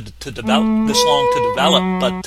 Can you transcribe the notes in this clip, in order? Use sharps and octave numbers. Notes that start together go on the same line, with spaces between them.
A3
B4
F#3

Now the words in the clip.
to develop this long to develop, but